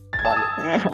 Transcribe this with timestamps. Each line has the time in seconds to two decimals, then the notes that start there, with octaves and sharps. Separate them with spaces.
0.13 A6
0.19 G#6
0.25 A5
0.30 E6
0.36 D#6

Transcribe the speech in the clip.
vale.